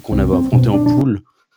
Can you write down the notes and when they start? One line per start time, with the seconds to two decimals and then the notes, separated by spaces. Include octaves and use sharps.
0.12 C2 C4
0.33 C4
0.53 B2
0.74 D4
0.86 D4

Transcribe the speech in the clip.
qu'on avait affrontés en poule.